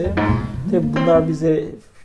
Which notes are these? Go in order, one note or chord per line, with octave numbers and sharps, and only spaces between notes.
F2
G#2
A#2
C3
C3
A#3
A#3
C4
C4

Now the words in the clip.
evet. Tabii bunlar bize